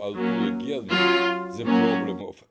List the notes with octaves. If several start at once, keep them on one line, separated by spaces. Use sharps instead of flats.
F#3 A#3 C#4
F#3 C#4 F4
F#3 A#3 C#4